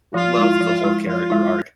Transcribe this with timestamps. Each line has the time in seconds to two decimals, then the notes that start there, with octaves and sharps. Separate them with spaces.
0.14 F3 F4
0.37 G#3 E4
0.60 F3
0.84 G#3 E4
1.06 F3 F4
1.30 G#3 E4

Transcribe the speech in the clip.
love the whole character arc